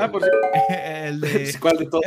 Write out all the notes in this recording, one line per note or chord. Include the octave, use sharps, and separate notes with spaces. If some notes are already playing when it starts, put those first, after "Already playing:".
C#5
A4
F#5
G5